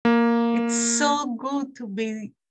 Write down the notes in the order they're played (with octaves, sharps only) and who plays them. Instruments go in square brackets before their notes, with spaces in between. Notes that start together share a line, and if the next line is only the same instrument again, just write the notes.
[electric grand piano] A#3